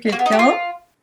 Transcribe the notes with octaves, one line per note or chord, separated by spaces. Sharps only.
A#3
B3
D#4
G4
F4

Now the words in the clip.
quelqu'un,